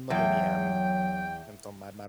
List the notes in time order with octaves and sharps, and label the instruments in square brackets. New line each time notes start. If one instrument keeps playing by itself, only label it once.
[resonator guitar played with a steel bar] E2 [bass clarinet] F#3 [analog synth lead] G5